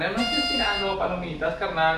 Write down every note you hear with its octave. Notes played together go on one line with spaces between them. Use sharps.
F5